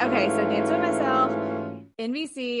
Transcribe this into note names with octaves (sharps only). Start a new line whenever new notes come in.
G#2 E3 A3 C#4 F4 F#4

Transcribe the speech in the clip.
Okay, so Dance with Myself, NBC.